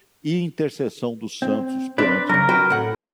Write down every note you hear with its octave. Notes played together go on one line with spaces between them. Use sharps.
C4
C4 D4 B4 D5
C#3 F#3 A#4
F#4 B4 G5
A2 F#5